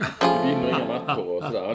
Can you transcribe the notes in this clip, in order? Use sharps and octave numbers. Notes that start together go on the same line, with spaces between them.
C#3 F3 G3 A3 C#4 F4 G#4